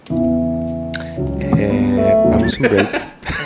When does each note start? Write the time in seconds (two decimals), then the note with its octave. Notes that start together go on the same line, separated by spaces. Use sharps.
0.09 E2 C#3 E3
1.17 C#2 C#3 F#3 C#4
1.43 C#4
1.70 B3
1.97 A3
2.24 D#2 C#3 F#3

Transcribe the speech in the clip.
Eh, vamos un break.